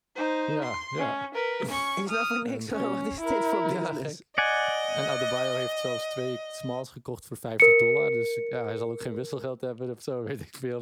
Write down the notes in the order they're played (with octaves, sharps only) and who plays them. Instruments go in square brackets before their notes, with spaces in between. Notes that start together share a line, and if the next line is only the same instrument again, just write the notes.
[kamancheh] D#4 C5
C6
C#4
A#4 B4
C#4 C#6
D#6 F6
C#4
E4 A#4
[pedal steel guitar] D5 F#5 G#5 [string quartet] D#5
[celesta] A#4 C#7